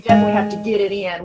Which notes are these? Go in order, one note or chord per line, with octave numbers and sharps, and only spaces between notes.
G#3